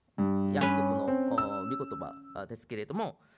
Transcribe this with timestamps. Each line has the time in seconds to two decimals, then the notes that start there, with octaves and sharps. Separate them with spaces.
0.18 G2
0.61 C#4 B4
1.08 C4
1.38 E6